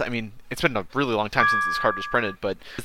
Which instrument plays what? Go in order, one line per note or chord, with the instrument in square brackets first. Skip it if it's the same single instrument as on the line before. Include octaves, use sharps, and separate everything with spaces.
[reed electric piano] D6 G#6